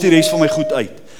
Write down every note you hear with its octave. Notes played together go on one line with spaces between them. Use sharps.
D#5